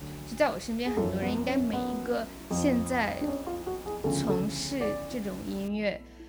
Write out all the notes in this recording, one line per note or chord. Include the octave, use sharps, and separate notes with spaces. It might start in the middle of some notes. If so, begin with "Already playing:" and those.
Already playing: D2 D3 F#3
G#4
F#2 F3 A4
B3
C#4
B3
F2 F3
D4
C#4
F4
F#4
G#4
D2 C#3 F3 A4
A4
D5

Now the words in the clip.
就在我身边很多人，应该每一个现在从事这种音乐。